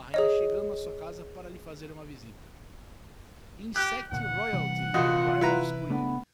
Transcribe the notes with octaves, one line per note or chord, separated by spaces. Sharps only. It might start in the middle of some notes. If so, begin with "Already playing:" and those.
G#4 C#5 D#5
G4 F#6
D2 A#2 D3 F#5
C3 E3 G3
A#1 C3 E3 F4 F#4 D#5
E4 B4 A#5
C#3 A3 B3 D4